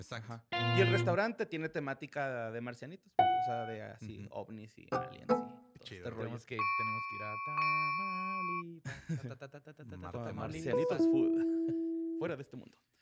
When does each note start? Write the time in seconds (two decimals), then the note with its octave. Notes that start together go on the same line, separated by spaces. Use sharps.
0.53 A#2 B3 F4 F5
3.19 F#5
4.92 C3 D#4 G4 F#5
5.29 A3 B3 E5 G#5
6.59 C#6 D7
7.58 C#6 D7
10.73 B4
10.99 E4